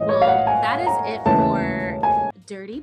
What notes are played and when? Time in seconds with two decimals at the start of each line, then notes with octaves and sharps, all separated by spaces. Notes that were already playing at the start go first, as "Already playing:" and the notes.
Already playing: A1 A2 E3 A3 D#5
0.09 C#5
0.21 F5
0.27 F#5
0.47 G#5
0.87 A#5
1.25 E1 D#2 C#3 E3 A3 A5
2.03 G#5